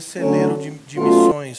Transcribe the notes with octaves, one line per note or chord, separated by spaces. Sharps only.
D3 F#3 A3 C#4
B2 F#3 A3 C#4 F4